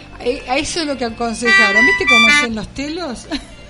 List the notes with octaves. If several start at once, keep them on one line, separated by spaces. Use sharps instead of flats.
G4
B5
D6
D4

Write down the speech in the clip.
Eh, a Eso es lo que aconsejaron. ¿Viste cómo es en los telos?